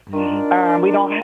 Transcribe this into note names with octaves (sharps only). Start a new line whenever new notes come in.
D#3 D4 F4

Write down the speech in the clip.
Mm-hmm. Um, we don't.